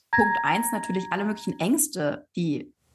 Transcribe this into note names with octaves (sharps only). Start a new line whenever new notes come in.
A#5 G#6 A#6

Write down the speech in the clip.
Punkt eins natürlich alle möglichen Ängste, die